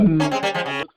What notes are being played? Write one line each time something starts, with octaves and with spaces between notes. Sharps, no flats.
A#3 C#4
G#3 C4
G3 A#3
F3 G#3
C#3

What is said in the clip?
mm-hmm. I was I looked